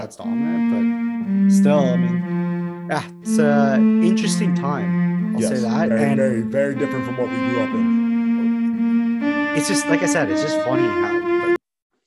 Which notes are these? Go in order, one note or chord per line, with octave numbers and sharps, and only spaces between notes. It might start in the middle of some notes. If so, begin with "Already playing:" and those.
A#3
G3
F3
F3
A3
A3
F3
F3
A3
C4
C4
A#3
A#3
D4
D#4
F4
F4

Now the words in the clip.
that's dominant, but still, I mean, yeah, it's a interesting time. I'll say that. Very, and very, very different from what we grew up in. it's just like I said, it's just funny how like